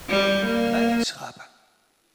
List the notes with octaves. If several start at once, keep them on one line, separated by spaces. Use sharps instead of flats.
G3
A#3